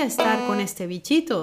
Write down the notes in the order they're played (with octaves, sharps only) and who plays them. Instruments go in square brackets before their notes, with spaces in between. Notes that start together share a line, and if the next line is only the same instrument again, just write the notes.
[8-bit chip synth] B3 [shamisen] E4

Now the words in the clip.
a estar con este bichito.